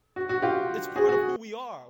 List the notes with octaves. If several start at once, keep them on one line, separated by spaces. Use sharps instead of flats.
F#4
F#4
F4 G4
F#4 G#4
F#4